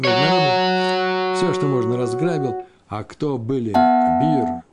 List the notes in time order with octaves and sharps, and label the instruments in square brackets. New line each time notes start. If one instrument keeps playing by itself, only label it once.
[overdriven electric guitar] F#4 C#5
[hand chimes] B3 E5 F#5 A5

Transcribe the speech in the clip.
между народами, все, что можно, разграбил, а кто были Кабир,